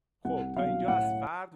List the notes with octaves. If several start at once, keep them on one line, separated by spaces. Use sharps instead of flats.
C2 F#5
B2 F#3 F5
A2 F#5